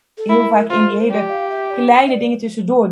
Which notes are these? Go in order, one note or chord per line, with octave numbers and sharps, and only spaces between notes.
A4
E4 A#4
F4 C5
A#4
C5
G4 D5
F5
E5
D5
E5
D5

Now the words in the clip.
heel vaak in die hele kleine dingen tussendoor.